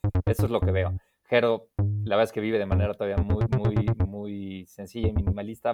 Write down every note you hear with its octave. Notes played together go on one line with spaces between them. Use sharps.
G#2
F#2
G#2
G#2
F#2
G#2
F#2
F2
F#2
A#2
C3
A#2
A#2
A#2
F#2
F#2
F2
F#2